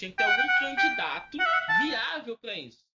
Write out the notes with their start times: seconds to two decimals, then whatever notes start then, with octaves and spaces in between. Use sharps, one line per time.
0.18 G5
0.27 F#5
0.38 G5
0.48 F#5
0.78 G5
1.39 F#5
1.46 E5
1.53 F#5
1.69 A5